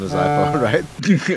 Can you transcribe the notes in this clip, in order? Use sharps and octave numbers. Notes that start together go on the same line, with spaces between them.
D3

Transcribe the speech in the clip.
his iPhone, right?